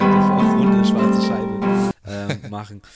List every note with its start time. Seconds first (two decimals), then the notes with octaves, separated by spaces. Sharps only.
0.01 G#2 D#3 G3 B3 B4 B5
0.39 A3 B3 D#4
0.63 G3 A3
0.98 G3 C4
1.23 A#4
1.62 F2 B2 G3